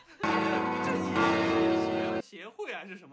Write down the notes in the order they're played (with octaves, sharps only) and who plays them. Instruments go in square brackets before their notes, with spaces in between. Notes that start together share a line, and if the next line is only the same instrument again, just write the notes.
[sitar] G#2 [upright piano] F#3
[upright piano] B3
F#2
[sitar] A2 [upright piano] D#3
[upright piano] F#3